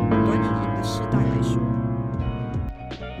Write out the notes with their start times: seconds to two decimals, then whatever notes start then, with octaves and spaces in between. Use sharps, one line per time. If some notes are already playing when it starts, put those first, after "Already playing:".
Already playing: A1 G2 A#2 D#3
0.11 A2
1.12 C2 A#2 G3 C4 E4